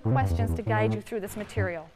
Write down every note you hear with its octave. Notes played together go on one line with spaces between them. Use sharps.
A2
C3
G2
E2
G2
E2
A2
G2